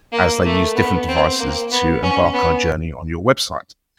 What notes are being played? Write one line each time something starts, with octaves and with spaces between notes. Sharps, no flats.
A#3
A3
B3
C4
A#3
B3
C#4
B3